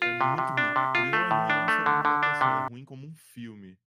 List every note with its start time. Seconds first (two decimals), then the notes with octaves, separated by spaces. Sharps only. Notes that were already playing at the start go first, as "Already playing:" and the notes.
0.02 F4
0.21 C3
0.38 C3
0.57 D4
0.76 C3
0.95 F4
1.13 A3
1.31 A2
1.50 D4
1.68 A3
1.86 D3
2.05 D3
2.23 D4
2.41 C3